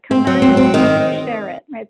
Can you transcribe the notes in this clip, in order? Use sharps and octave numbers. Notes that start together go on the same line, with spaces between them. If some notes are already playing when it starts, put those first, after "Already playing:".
C4
F#3
C4
C4
D#3